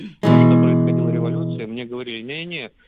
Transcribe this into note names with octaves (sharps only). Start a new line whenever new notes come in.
B2 E3 G#3